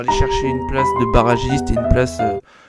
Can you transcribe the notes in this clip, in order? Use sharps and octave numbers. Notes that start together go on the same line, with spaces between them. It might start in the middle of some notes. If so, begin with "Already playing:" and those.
G3 A#5
E2
G3 B5
C6
G3 B5
A#5
E2 F#5
D#5
E2 E5
G3 F5